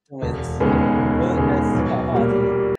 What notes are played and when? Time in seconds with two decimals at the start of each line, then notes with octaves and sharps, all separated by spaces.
0.22 E1
0.60 D#2 C#3 G#3 B3
0.98 E1
1.36 D#2 C#3 G#3 B3
1.75 B1
2.12 A#2 G3 A#3